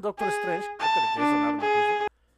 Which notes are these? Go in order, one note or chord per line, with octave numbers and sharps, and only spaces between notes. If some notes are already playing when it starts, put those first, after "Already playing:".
G#4
A5
D4
G#4